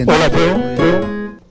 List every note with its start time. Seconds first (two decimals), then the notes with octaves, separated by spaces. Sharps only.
0.09 B3
0.32 E4 G#4 C#5
0.55 B3
0.79 E4 G#4 C#5
1.02 G#3